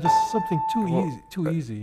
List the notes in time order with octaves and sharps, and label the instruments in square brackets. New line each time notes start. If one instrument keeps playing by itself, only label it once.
[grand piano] A5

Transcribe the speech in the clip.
Just something too Well, easy, too uh, easy.